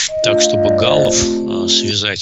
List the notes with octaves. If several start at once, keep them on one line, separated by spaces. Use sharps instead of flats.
D#5
A3 D4 F4 D#5
F5
D#5
D5
C5
A3 C4 F4 G4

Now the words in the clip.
так, чтобы галлов связать